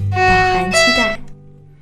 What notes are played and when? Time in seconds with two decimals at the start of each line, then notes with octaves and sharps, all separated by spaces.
0.13 F#4
0.72 E5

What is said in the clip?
饱含期待。